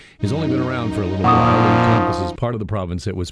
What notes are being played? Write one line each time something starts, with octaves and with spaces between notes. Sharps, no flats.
F#2 D#4
A#2 F3 F#5 C#6 D#6